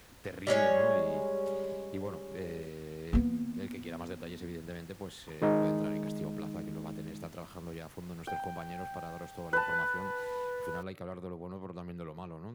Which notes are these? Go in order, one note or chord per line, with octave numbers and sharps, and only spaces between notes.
G3 G#3 C#4 C#5
A#3 B3
D#3 G#3 D#4
G5
B4 A5